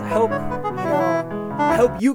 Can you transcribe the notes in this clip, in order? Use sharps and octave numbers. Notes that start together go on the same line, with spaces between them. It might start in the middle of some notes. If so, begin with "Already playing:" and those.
Already playing: G#2
E4 B4
D3 C#5
B3 B4
G#4
B2
F#4
E4
E3 D4
E4
E3
G#3
C#3
D4
D2 E4